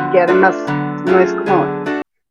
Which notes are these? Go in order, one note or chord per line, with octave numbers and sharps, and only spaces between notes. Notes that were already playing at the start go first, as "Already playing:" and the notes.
Already playing: D3 F3 B3 F#4
A3 D4 F4 B4
D3 F#3 B3
F#3 A3 C#4 F4 G#4
D3 F#3 B3 D4 G#4
A3 D4 F#4 A4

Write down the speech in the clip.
Que además no es como,